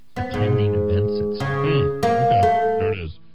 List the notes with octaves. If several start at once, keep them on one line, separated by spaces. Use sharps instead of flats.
B3
G#2
C#3
A#3
A3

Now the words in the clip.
attending events at Starr. Hmm. Okay, there it is.